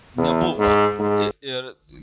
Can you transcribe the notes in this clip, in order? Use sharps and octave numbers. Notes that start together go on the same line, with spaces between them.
E2
G#2
G#2